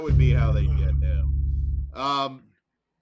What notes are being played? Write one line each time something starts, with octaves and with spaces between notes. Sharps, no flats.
G1 C#2